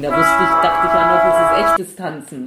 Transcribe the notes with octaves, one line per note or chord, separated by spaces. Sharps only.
C#4 E4
G#2 E3 G3 B3 C#4 E4
G#2 E3 A#3